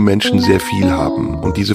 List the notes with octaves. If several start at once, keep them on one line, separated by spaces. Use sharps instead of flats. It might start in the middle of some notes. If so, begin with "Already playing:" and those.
B3
A#5
C#4
E4
D#2
A#4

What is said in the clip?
Menschen sehr viel haben. Und diese